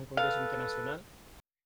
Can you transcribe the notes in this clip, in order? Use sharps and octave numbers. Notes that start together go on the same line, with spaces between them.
A4 B4 F5